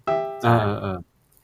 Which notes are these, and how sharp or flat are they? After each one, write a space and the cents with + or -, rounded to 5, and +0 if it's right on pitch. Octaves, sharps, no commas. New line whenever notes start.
G4 +20 E5 +0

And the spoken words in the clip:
เอใช่อเออเออ